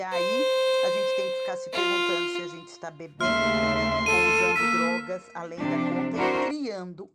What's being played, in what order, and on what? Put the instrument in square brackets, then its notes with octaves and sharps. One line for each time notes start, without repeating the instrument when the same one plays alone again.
[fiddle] C5
F4
[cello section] D#2 C#3 A3 [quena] E5 [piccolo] C6 [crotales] F6
[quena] A4 [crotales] D#7
[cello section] A#3 [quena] E6 [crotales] B6
[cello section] C3 F3 D4
D4 E4 F#4 A#4 C5